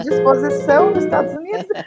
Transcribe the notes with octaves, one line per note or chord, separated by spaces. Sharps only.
A#2 F3 G#4 C5
C#5
C5
A#4
F4 G#4
D#4 F#4
C#5 F5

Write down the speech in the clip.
de exposição nos Estados Unidos?